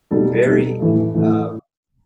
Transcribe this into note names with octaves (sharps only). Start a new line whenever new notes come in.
B2 G3 D#4 A4
B2 G3 D#4 A4
A2 E3 A3
A2 E3 A3